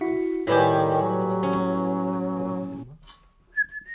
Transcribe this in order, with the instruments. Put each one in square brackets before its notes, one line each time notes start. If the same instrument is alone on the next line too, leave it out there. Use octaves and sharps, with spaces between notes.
[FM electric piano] E4 F#4
[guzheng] A2 G3 G4 [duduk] D#3 [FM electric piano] E4 B4 G#5
[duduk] F#3
[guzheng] C#4